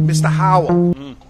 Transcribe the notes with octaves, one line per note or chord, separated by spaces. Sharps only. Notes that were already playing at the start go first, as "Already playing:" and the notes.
Already playing: D#3
F3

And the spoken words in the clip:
Mr. Howell.